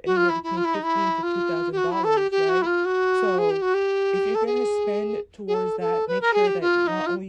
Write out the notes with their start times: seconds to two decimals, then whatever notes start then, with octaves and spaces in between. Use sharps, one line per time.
0.05 F#4
0.16 F4
0.29 E4
0.43 E4
0.56 F4
0.64 E4
0.74 D#4
0.83 E4
1.22 F4
1.71 G4
1.77 F#4
1.91 E4
2.03 A4
2.16 G4
2.31 G4
2.48 F#4
2.61 E4
2.66 F4
2.85 F#4
3.38 G#4
3.50 G4
3.61 F#4
3.73 G4
4.34 A4
4.46 G#4
5.47 G#4
5.54 A4
5.80 A4
6.07 B4
6.21 A#4
6.33 G#4
6.46 G4
6.60 F4
6.87 D#4
7.06 F4